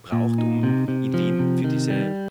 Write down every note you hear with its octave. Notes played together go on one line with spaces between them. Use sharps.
A#2
D#4
C3
C3
F3
C3
D#3
G3